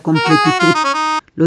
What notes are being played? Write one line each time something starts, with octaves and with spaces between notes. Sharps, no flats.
A#4
F#4
G#4
F#4
F4
D#4
C#4
D#4